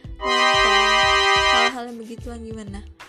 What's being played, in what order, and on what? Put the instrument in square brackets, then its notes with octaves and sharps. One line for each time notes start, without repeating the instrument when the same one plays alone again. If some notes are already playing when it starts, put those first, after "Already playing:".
[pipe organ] G4 D#5 B5 C6